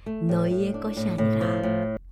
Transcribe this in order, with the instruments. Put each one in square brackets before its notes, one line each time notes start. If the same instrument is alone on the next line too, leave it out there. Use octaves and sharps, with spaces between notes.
[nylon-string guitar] A3
A2
A2
D4
A2
A2
F3
A2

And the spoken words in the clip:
너희의 것이 아니라